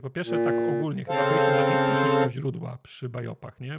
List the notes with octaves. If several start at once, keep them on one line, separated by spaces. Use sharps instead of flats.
A#2
C#3 C4 A4 C5 F5